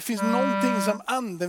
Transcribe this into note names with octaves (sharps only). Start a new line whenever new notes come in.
G3